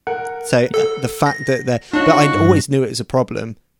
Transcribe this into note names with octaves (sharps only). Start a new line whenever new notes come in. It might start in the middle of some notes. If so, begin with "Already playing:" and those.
A#4 F#5
A4
A#6
D4 D#4 F4 F#4 C#5
G2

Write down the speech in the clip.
So uh, Yeah. the fact that there, but I always knew it was a problem.